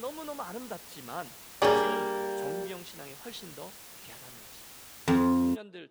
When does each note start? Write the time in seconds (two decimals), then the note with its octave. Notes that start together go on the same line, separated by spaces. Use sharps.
1.62 G3 A#3 D4 G#4 C#5
5.08 F2